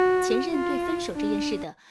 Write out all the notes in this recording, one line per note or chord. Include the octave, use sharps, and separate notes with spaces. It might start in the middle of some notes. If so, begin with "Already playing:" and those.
Already playing: F#4
F4
D4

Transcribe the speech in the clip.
前任对分手这件事的